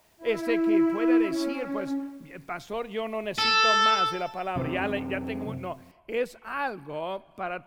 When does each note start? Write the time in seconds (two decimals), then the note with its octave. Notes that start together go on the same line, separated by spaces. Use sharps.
0.17 E4
1.24 C#4
3.38 A4
4.56 F#2 C3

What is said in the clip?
este que puede decir, pues, pastor, yo no necesito más de la palabra, ya, ya tengo, no, es algo para